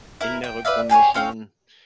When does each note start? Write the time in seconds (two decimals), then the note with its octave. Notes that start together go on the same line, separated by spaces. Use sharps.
0.21 E4 A#4
0.44 G5
0.65 B4 D5 E5 F5
0.89 G4 G#4 A#4 C#5
1.14 C4 C#4 F5 G5